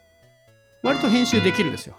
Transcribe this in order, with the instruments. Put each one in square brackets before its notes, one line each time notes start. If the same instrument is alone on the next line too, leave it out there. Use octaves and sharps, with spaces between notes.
[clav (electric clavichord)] E2 C#3 [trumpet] F5
[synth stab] G#2 [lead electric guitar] B4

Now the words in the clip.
割と編集できるんですよ。